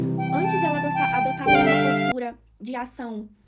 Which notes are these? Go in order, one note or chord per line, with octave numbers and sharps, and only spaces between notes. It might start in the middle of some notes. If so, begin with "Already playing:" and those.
Already playing: C3 E3 G3
G5
G5
A5
G5
D3 G3 D4 A4 G5
F5
E5
F5